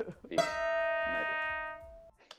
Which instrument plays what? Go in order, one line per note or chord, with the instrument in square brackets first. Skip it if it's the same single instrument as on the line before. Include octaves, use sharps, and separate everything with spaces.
[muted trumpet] D#4 [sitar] E5